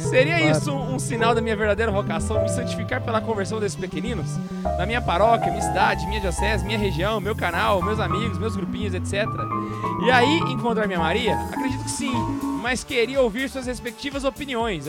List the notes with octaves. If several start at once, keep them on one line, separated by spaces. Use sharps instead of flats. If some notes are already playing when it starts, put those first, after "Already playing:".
C3 G#4 A#4
D#3
C3
G3
D#3
G3
C3
D#3
A#4
C3 A4 B4
E2
E3
E2
E2
C3
G#3
E2
G#2 D5 E5
F3
G#2
G#2
G#2
G#3
G#2
G#2
F#3
D3
F#3
F#3
D2
D3
F#3
F#3
D2 D#5 F5
C#3
D2
E3
C#3 E5 F#5
E3 F5 G5
D2
F#5 G#5
C#3
G3 G5 A5
C2
C2
C2
C2 G#5 A#5
A#2
A#2
C2
C#3
C#3
F2
E3
F2 A5 B5
F2
F2 C6 D6
C#3
F#3 C#6 D#6
F#2
F#3
F#3
B3
F#2
B3
C#3
A2 D6
A2 D#6
G#3 C6 D6
A2
F3 B5 C#6
F3 A#5 C6
A2
A5 B5
F3
C#3 C#6 D#6
A3
F#3
F#3
E2 G#5 A#5
F#3
E2 G#5 A#5
F#3
C#4 A5 B5
A2
C#4
A#3
C#6
A2 A#5 C6
C#4
C#4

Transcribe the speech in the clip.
Seria Claro. isso um, um sinal da minha verdadeira vocação, me santificar pela conversão desses pequeninos? Na minha paróquia, minha cidade, minha diocese, minha região, meu canal, meus amigos, meus grupinhos, etc. E aí, encontrar minha Maria? Acredito que sim, mas queria ouvir suas respectivas opiniões.